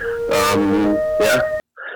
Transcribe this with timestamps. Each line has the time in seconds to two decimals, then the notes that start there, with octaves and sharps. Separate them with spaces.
0.03 A#4
0.83 D#5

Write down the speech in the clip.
Ähm, ja,